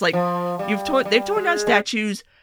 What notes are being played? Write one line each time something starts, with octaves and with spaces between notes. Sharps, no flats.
F3
G3
G3
G#3
G#3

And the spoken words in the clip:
like you've torn they've torn down statues